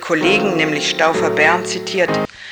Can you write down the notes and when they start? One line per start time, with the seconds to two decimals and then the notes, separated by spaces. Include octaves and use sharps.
0.21 D#3 F#3 A3 C4 F4
1.14 A2 F#3 A3
2.08 D#3 G#3 C4 D#4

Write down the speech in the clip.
Kollegen, nämlich Stauffer Bern, zitiert.